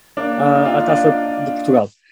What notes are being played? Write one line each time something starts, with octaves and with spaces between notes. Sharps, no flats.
A#3 D4
D#4
D4 F4
D4 F4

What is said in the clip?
à, à Taça de Portugal.